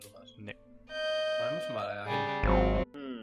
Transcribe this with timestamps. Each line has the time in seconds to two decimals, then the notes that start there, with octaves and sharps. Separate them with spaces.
0.91 D#5 G6
2.06 C#3 G3 G#4
2.43 G#1 F#3 C4 F4